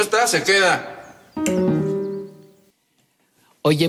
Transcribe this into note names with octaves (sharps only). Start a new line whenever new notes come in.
D#4
F#3
F#3
D#3
G3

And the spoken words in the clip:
está, se queda. Oye,